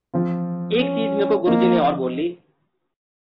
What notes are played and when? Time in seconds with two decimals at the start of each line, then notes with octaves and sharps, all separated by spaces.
0.14 F3 C4 F4
0.80 C#4
1.47 F3 A#3 C4 D#4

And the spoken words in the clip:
एक चीज़ मेरे को गुरु जी ने और बोली